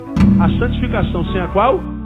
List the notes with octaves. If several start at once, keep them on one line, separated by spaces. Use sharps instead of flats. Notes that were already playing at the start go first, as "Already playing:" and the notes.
D1 G3